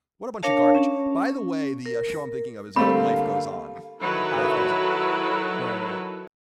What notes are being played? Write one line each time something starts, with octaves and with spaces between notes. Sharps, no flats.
D4 A#4 C#5 F5 A5
C#4
A#4
D3 G3 A3 A#3 C4 A4 F5 B5
D#3 F#3 E4 A4 B4